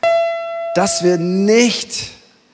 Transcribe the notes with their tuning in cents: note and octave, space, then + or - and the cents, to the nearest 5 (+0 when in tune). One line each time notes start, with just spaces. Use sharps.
E5 +30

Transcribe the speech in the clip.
dass wir nicht